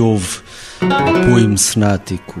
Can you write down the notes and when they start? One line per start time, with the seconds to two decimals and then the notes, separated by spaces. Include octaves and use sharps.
0.82 F#3
0.90 C#4
0.98 C#3
1.07 E4
1.15 F#3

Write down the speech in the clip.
houve apoio mecenático